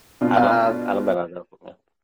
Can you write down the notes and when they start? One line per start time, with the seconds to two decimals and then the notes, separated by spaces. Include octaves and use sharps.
0.21 B2 D4 F4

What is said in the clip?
الان الان به نظر خوب میاد